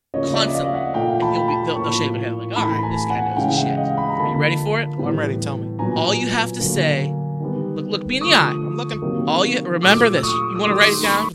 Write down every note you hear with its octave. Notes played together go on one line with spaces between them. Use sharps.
C#3 F3 A#3 C#5 D#5
D5 E5
D#5 F5
E5 F#5
A#2 F3 A3 F5 G5
A5 B5
A5 B5
A2 F3 A#3 B5 C#6
A2 E3 A3 A5 B5
B5
G#5 A#5
F#5 G#5
C#3 E3 G#3 F5 G5
E5 F#5
D#5 F5
B5
A#5
D3 F3 A#3 A5 B5
A2 E3 G3 B3
A#2 F#3 B3 G#5 A#5
D3 F#3 A#3
D#3 G3 B3
D3 F3 A3 C#6 D#6
C3 D#3 F#3 A#3
A#2 F#3 A3 D6 E6
E6
C#6 D#6
D#6
D#3 F#3 A3 C6 D6
B5 C#6